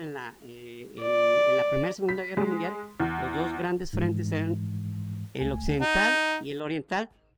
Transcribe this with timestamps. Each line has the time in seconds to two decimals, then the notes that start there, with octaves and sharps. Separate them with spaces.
1.02 D5
2.09 B6
2.37 G#3
3.00 E2
3.93 G#2 E3 G#3
5.40 C#2 A3 G#5
5.80 D#4 F#5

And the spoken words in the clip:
En la, eh, en, en la Primera y Segunda Guerra Mundial, los dos grandes frentes eran el occidental y el oriental,